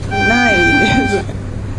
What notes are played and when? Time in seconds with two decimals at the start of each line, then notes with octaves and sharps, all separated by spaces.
0.12 G5